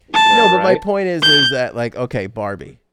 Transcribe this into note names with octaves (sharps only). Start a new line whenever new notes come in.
A5
G6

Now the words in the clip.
No, All but my point is, is that like, okay, Barbie.